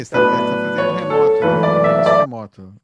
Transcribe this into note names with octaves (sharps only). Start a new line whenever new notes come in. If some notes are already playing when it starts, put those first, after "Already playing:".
A2 F#3 B3 D4 B4
C#5
A4
G#1 F#2 E3 A3 B4
D5
E5
D5